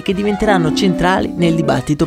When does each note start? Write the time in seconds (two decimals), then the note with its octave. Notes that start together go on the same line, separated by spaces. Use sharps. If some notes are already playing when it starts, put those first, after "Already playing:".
0.24 F3 F#5 G#5 C#7
0.44 C4 F4
0.64 F#3 D4 E4
0.89 D5
1.37 A3 F4 C#5
1.63 D#4 A4 D5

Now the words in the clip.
che diventeranno centrali nel dibattito